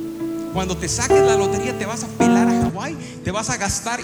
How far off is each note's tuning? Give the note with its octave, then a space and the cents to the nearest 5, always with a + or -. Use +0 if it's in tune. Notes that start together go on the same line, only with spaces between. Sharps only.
G4 +0 E5 +10
F#3 +15 A#3 +15